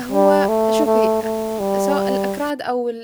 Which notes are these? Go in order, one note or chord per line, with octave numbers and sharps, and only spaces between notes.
G3
A3
A3
A3
G3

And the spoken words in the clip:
هو شوفي سواء الأكراد أو